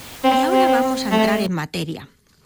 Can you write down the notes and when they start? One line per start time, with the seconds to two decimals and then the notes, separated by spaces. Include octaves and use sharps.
0.24 C4
0.52 C4
1.11 A3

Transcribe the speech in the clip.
y ahora vamos a entrar en materia.